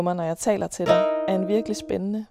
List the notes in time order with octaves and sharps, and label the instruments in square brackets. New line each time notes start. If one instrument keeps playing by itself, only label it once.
[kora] D#4 E4 A#4